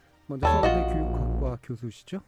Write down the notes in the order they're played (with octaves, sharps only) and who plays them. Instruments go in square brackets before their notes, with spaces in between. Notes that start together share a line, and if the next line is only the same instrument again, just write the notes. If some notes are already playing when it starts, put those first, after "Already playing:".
[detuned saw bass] D#2 [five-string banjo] G3 A4 C#5
[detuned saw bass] A#1 [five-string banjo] F4 F#4 D#5